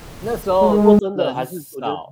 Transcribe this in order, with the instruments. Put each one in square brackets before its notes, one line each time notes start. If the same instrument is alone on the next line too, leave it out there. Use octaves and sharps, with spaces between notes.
[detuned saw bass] G#3